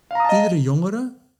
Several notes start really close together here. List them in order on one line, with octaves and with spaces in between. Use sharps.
F5 A#5 D#6 A5 D#5